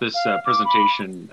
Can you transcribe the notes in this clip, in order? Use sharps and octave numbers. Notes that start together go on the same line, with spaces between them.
F5
D6
B5